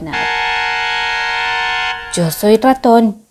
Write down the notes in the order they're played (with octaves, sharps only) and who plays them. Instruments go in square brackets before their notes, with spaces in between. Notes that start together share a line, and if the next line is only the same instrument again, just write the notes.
[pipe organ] A#4 F#5 G#5 A5 C6